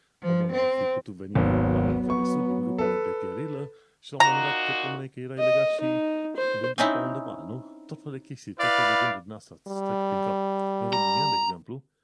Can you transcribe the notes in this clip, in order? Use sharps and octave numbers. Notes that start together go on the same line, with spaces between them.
F3
C4
G#1 D#2 F#3 B3
C#6
A4 B4
A#2 D#4 F#4 A#5
D#5
D#4
C5
C4 C#4 D#4 E4
E4 B4 D5 F5
G3
A#5